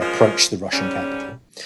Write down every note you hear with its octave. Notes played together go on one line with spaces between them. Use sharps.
F3 G#3 C#4 F4 A#4
G#2 D3 G3 C#4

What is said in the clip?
approached the Russian capital.